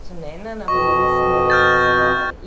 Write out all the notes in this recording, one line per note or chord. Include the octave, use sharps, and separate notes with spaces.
F2 B2 D#5 C#6
F6 G6 A6